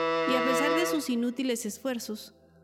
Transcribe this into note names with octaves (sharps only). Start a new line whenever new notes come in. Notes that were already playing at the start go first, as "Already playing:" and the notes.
Already playing: E3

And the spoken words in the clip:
Y a pesar de sus inútiles esfuerzos,